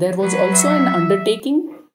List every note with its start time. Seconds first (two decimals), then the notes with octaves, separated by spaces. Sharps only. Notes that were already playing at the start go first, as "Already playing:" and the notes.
0.21 F#3 B4
0.53 E5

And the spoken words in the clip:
there was also an undertaking